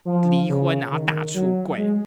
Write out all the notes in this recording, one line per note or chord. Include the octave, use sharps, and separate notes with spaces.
F3
C#3
D#3
F#3
G#3